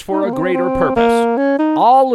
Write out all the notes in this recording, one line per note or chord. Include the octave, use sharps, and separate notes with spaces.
D#4
A#3
C4
C4
A#3
C#4
D#4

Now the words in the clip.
for a greater purpose. All